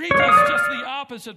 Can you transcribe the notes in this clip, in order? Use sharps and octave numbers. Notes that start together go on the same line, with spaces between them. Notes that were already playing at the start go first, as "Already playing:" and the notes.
C#5
F5
D#6
D5
F6